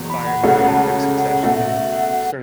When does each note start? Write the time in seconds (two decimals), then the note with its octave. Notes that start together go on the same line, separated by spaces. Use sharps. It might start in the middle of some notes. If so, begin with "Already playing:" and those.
Already playing: F#1 E2 B2
0.10 B5
0.27 F#5
0.43 C#2 C#3 A3 C#4 F#4 F#5
0.68 A5
0.93 A5
1.18 F#5
1.43 B2 A3 F#4 E5
1.68 E5
1.92 F#5